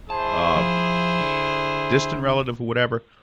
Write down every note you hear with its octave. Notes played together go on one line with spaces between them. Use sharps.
E4 G#4 C5 A5
F3
D3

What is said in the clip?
uh, distant relative, or whatever.